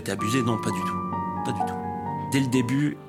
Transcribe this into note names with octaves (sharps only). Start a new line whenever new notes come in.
F3 D6
B5
F#2 B5
D6
F#2 A#5
G#5
A#3 F#5
G#5
D3 A#5
A#3 B5